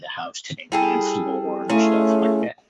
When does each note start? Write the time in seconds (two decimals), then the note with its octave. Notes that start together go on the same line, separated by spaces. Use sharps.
0.72 G3 E4 G#4 A4 G5
1.69 A3 C#4 E4 F4 G#4